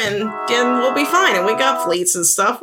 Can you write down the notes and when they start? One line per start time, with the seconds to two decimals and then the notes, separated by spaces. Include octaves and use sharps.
0.21 G#3 D#4 F#4 E5
1.13 B3 E4